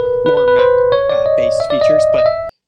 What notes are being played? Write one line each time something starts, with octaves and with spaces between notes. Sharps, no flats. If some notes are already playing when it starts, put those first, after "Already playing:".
Already playing: A#4 B4
B4
B4
B4
C5
C#5
D5
D#5
E5
D5
D#5
D#5
E5